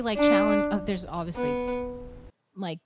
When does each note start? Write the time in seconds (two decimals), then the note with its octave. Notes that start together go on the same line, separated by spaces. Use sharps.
0.17 D4
1.35 B3